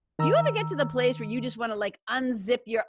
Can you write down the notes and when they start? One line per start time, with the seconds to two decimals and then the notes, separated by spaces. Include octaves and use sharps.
0.19 D#3 A#5 E6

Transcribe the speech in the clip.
do you ever get to the place where you just want to like unzip your